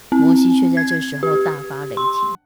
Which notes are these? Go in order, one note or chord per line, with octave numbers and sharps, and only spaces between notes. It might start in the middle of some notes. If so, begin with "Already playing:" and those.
C4
G#6
G4
C6